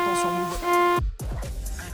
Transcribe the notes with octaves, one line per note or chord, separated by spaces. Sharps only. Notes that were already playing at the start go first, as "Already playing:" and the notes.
Already playing: F4
F4